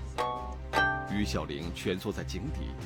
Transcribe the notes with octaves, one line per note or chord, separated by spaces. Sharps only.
B2 C#6
G3 A3 D4 G5